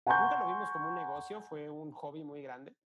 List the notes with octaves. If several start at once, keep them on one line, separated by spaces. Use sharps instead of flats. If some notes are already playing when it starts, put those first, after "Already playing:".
F#5 G#5 A#5 C6 C#6 G6